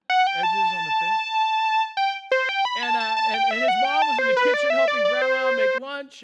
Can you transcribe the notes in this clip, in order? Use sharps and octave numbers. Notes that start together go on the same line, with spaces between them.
F#5
G5
A5
G5
C5
G5
B5
A5
A5
A5
G5
E5
F#5
G5
A5
C5
B4
D5
E5
D5
D5
C5